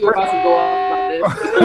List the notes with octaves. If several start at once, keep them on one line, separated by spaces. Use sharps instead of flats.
G4 F#5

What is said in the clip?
were about to go off about this.